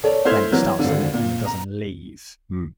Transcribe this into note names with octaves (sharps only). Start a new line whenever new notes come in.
A4 A#4 C#5 D5
A3 E4 C5 C6 F6 G#6
E3 F#3
G#1 D3
A#2
A#5